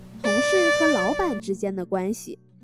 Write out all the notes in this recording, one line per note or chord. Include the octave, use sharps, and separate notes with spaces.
D5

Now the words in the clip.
同事和老板之间的关系。